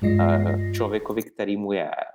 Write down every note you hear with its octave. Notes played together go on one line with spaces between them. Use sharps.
G2 G#3 F4 D#5 A#6 C7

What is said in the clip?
eh, člověkovi, který mu je